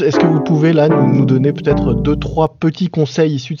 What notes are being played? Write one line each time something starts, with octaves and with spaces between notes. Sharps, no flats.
C4 D4 E4 F#4 G#4
D3 E3 F#3 G3 A3 D4
A#1 D3 G3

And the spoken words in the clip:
Est-ce que vous pouvez là nous, nous donner peut-être deux, trois petits conseils issus de